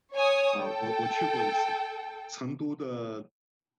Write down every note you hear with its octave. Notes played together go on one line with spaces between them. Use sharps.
C#5 G#5 D#6
A4 G5